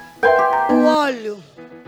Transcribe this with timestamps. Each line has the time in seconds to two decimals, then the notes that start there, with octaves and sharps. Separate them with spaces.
0.23 A#4 B4 E5 G5 G#5 C6
0.39 G4
0.53 A#5
0.70 B3 B4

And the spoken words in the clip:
o óleo,